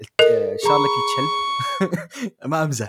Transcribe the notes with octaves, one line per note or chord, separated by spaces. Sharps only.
A4 A#4 D#5
G#4 A#5 B5 C#6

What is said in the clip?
آه، شارلوك الكلب. ما أمزح.